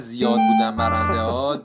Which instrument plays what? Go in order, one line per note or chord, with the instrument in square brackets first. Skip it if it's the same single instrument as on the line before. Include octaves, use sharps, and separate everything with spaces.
[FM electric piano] A3 F#5
[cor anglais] G5
[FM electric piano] F2 [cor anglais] D4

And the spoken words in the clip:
زیاد بودن برنده ها